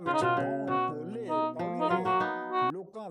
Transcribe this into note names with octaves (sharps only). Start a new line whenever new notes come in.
C#3 F4
D#4
B2 F4
C#3
B2 F#4
D#4
F3
D#4
F#3 F4
F#3 A#3 F#4
B3 D#4
F#4